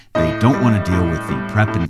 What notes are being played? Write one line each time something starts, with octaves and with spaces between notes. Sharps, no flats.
A2 D#5
G3
A2
G3
A2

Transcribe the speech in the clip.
they don't want to deal with the prep and